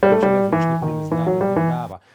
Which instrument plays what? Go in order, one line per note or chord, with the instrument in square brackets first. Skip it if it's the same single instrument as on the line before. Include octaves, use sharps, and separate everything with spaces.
[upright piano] G3
A3
G3
E3
D#3
E3
F#3
G3
E3